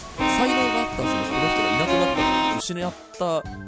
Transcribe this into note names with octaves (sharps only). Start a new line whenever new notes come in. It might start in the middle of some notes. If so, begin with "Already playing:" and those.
C4 D#4
D#4 F#4
C4 D#4
D#4 F#4
C#4 F4
C4 D#4